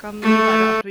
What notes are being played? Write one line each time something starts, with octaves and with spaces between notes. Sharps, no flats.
A3